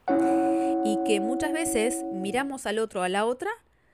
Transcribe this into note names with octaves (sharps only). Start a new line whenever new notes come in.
C#4 E4 C#5 F#5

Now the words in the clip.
Y que muchas veces miramos al otro, a la otra,